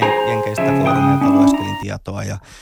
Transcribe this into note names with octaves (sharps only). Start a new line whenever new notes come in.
G#4 C5 A#5
C#3 F3 G#4 E5
C#3 G5 D#6 F#6
C#4 D4 E4
A#5